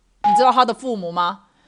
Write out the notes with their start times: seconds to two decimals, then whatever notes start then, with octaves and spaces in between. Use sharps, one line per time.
0.24 G#5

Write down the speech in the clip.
你知道他的父母吗？